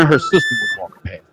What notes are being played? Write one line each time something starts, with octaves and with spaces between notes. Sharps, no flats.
F6
E6
A6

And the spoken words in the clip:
and her sister was walking past,